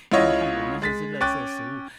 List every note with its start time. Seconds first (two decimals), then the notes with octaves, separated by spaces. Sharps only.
0.12 C#2 E4 F4 C#5 D#5 F#5
0.82 G#3 A6 B6
1.21 C#4 G5 C#6 D6 F#6 A6